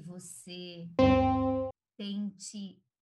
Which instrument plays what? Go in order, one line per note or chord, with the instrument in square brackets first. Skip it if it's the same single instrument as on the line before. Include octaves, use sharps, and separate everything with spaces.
[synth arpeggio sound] D2 G2 [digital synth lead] C4